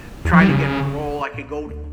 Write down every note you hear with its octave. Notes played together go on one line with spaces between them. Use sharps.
E2
F3
G3
C#3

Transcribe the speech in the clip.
try to get parole, I could go